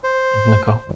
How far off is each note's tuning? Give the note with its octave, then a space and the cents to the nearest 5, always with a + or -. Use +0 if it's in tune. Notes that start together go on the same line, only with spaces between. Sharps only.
C5 +0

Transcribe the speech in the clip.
D'accord.